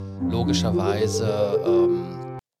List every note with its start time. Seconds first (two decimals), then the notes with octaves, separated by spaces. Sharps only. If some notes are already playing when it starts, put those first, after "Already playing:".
Already playing: G2
0.19 F2 C4
0.46 D4
0.72 G2 F4
0.86 G4
1.00 A4
1.13 A4
1.25 C3 A4
1.39 C5
1.52 A4
1.65 F4